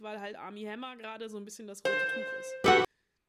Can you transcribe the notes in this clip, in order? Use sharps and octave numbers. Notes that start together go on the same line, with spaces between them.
C5
F#4 G4 A4 B4 E5 F#5